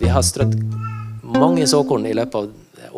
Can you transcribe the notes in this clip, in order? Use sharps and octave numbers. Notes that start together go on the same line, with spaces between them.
F2
A2
C4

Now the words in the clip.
vi har strødd mange såkorn i løpet av